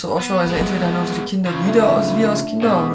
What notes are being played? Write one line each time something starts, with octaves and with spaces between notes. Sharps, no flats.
B3
G#3 B3
C#3 F3
D3 A3
G#2 B2 D5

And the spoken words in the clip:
so anschaue, also entweder haben unsere Kinder wieder aus wie als Kinder, aber